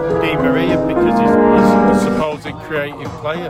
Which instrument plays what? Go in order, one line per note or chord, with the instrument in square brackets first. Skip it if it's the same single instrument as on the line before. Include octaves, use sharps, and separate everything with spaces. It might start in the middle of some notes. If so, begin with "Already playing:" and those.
Already playing: [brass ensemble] D3 E3 [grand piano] B4
[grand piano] G#4
C4
D#4
[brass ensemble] G#3 A#3 [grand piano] F4
[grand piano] D4
G3
B3